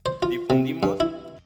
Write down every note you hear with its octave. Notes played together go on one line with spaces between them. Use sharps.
C5
F4
C3
G2
E4